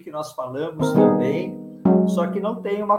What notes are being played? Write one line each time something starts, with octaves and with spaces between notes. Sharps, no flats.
D#3 C4 A#4
D#3 G3 B3 D#4 G#4
F#3 G#3 C#4 F#4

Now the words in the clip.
que nós falamos também, só que não tem uma